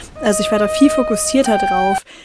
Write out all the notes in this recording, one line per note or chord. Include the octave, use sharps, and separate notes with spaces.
D#5
G5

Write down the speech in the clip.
Also ich war da viel fokussierter drauf